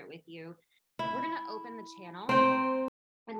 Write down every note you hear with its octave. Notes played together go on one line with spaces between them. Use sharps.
E4
C4 C5 G5 A#5